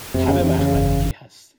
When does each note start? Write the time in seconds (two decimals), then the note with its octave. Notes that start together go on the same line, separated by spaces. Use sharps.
0.14 F2 C3
0.28 C#3
0.40 C3 E3
0.59 C#3
0.74 G1